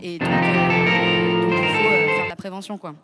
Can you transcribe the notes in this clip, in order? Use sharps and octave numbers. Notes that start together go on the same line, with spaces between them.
F2 C3 D#3 D4
D#4
G4
G4
A4
A2 F3 A#4
G2 D#3 C5
A#4
A4
C5